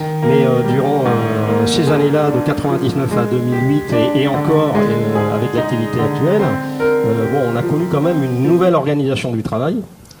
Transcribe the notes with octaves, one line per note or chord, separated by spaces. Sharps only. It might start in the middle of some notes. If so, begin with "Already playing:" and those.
Already playing: D#3
A#3
G3
G#2
A#3
G#4
D4
F3
G#3
G4
D4
D3
G#3
G#4
D#4
D3
C4
A#4
G4
F3
C4
F3